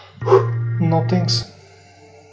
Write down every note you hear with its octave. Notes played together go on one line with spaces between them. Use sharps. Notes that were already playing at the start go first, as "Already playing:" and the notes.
A#2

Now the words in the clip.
no thanks.